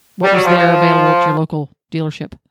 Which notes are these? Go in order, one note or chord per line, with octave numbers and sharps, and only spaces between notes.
G3
F#3
F3
F3